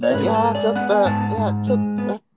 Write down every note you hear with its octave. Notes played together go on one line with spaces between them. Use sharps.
C#5
G#2 B4
G#4
A4
G#3
D5
B3 F#5
G#5
G#2 A5
A5
G#2
G#3
B3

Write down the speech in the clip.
さいやーちょっといやちょっとあい